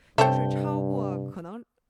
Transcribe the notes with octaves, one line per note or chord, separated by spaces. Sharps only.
G2 C3 A4 C5 C#5 E5 G5